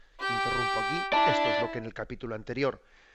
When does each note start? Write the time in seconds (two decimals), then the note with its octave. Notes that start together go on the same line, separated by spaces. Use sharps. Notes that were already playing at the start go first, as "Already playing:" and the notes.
0.20 G4 G5
1.13 E4 D5 A5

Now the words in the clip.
Interrumpo aquí, esto es lo que en el capítulo anterior